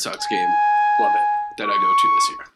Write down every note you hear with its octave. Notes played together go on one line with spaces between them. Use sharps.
G#5
C#6